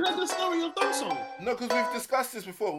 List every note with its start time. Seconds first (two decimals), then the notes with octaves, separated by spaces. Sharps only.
0.06 G#4
0.30 F#4 E5
0.81 C4 C#4 C5
1.10 G5
1.70 B3 B4 E5